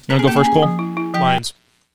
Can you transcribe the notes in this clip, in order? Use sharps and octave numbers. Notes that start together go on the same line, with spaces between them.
C#4 A4 B4
G#4 A#4
A#3 G4 A4
G#4
C#4
F3
E4
E4
F3 G4